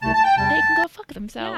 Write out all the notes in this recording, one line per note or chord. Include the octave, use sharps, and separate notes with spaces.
C2 C3 A3 A5
A5
G5
E2 C3 G3 A5